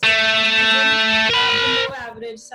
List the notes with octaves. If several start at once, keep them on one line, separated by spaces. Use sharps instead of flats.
A3
A#4 B5